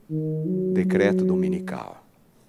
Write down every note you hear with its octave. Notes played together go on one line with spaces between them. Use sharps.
D#3
F#3
F#3